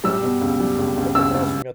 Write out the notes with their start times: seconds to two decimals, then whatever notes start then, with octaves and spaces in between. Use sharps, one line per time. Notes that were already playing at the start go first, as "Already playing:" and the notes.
0.04 G3 E6
0.23 B2
0.42 C#2
0.60 G3
0.78 C#2
0.97 C#2
1.15 C#2 E6
1.34 C#2